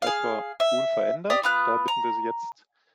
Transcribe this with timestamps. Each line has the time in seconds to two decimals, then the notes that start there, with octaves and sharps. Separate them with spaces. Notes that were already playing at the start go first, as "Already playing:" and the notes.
0.02 G#4 F5
0.60 E5
1.30 G4 D5 D#5 D#6
1.43 B3 F4 F#6
1.88 A#5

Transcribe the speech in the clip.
etwa unverändert. Da bitten wir Sie jetzt